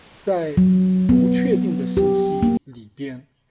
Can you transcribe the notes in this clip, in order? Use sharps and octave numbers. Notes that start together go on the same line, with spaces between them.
F#3
B3
G4
A#3